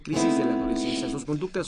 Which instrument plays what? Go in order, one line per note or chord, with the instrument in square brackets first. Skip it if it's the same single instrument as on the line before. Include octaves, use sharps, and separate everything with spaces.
[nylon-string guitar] G#3 A3 B3 C4 D#4 E4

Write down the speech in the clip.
crisis de la adolescencia sus conductas